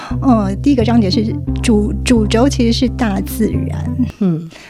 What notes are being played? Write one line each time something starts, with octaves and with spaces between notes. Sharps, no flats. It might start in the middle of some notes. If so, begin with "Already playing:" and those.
C2 B2 B3
C4
F2 C3
D4
D4
C2 C3 C4
C2 C3 C4
C2 C3
D4
C4
B3
F2 D3 C4
B3